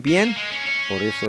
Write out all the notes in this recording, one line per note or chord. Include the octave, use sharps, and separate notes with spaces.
A#3
A#3
G#3
C#4
C#4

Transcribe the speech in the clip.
bien, por eso